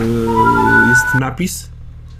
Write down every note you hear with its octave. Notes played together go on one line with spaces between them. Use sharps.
A#5
B5
F6
A5
F#6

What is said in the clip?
y, jest napis,